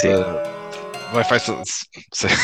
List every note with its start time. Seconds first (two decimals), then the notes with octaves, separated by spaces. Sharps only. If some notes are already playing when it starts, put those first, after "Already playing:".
Already playing: D5
0.16 E3
0.45 G#3
0.73 F#3
0.94 F5
1.01 F#3
1.14 F#5
1.29 C#4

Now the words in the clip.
da, do Wi-Fi 6.